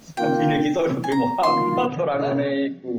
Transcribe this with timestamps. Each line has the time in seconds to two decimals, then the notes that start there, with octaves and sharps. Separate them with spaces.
0.17 D#3 A#3 F4 G5
1.04 G#5
1.12 A#5
1.43 D#3 A#3 F4 C6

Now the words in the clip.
Nabi ne kita Nabi Muhammad ora ngene.